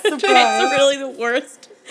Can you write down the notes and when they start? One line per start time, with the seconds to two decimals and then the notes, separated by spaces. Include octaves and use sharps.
0.24 G5 D#6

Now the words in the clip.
It's really the worst,